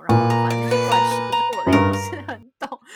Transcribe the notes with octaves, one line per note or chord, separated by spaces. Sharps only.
A#2 B4
A#5
D5
B4
A#5
B4
A#5
A#5
F#2
G2 A#4
A#4